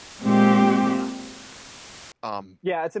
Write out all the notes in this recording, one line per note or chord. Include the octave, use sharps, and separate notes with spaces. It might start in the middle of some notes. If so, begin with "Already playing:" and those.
A#2 G#3 C4 G4